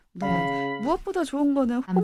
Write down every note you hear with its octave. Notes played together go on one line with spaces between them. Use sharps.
C#3 F5 B5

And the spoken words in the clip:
네. 무엇보다 좋은 거는 남당항.